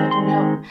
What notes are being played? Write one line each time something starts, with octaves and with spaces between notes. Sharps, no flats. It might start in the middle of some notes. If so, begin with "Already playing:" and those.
Already playing: D#3 G#3 C4
C6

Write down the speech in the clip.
Вот у меня